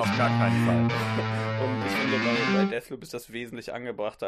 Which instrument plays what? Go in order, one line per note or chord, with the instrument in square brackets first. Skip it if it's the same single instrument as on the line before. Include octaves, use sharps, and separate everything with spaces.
[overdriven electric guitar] G2
A2
A#2
A#2
A2
G2
A2
A2
A#2
C3
G3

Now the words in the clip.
Auf gar keinen Fall. Und ich finde, bei, bei Deathloop ist das wesentlich angebrachter.